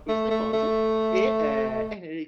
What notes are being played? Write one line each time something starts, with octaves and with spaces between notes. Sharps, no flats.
A3
A3
A3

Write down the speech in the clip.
queste cose e eh, è